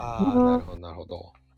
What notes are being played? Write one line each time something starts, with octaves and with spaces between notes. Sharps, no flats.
G3
C#4
B3